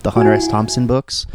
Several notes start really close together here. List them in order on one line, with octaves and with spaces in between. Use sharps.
F#4 G#5 E4